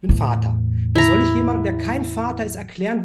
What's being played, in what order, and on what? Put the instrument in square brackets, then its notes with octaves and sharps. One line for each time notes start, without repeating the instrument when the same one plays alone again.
[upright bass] E2 A2
[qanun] E4 A#5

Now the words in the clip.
bin Vater. Wie soll ich jemandem, der kein Vater ist, erklären,